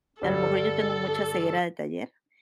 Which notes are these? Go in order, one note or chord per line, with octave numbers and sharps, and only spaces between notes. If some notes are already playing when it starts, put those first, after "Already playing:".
G2 D3 G3 A4